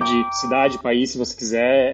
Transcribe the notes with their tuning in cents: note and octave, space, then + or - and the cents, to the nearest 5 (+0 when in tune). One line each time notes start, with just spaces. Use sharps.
G5 +0 A#5 +0 D6 -15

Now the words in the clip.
de cidade, país, se você quiser.